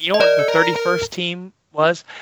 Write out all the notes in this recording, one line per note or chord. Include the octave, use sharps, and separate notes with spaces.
D#5
A#4 D5
A4
A#4
A#4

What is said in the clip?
You know what the 31st team was?